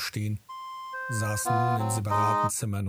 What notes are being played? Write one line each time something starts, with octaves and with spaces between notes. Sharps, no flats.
C6
C5
B3 F4
F#3 C4
G#3 D#4 D#5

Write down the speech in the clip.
stehen, saßen nun in separaten Zimmern